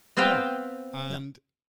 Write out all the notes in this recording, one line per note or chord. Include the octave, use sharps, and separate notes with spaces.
B3 C4 B4 C5 F5 G5